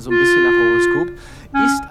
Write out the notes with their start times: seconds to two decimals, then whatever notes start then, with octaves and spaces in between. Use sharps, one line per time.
0.10 F4
1.54 C#4